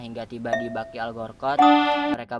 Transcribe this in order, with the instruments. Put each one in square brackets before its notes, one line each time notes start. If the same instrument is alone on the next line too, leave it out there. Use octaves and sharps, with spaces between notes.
[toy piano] E5
[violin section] D4 [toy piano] F#5 D#6